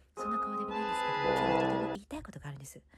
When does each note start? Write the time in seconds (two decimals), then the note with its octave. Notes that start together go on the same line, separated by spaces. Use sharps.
0.17 G#3 C4 D#5
0.71 G#4 B4 A5
1.23 C2